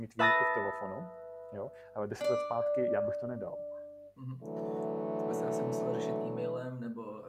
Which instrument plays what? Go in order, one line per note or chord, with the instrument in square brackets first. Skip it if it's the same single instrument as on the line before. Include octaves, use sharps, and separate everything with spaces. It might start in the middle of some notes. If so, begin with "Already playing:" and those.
[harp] B4 E5 A5 D#6 A6 A#6
[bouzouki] D4 D5
[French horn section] D3 E3 F#3 A3